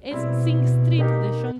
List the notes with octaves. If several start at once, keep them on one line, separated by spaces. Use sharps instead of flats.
B2 G3 C4 E4
A#3 D#4 G4 A#4